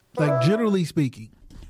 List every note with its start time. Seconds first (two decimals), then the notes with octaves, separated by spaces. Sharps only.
0.17 B3
0.22 D4
0.27 E4